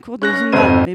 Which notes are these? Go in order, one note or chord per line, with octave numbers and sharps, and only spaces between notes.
C#4 F#6 A#6
G#1 F2 C3 C5 G#6 D#7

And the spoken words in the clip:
cours de Zumba. Mais